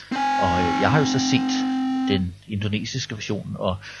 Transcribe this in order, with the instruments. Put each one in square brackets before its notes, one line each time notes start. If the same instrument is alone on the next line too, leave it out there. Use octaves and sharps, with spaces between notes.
[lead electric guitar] C4 G#5